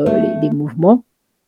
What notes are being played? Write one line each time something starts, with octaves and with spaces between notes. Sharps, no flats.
A3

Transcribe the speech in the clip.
les mouvements